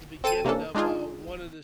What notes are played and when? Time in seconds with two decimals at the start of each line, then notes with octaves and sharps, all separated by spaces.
0.24 C4 A4 G5 A5 D#7
0.44 C3 A#3 C#4 D4 A4
0.75 G#3 D4 D#4 F4 G#4